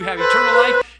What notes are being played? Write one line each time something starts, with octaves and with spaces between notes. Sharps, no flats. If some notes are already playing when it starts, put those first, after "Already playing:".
Already playing: A4
B4 C5
C5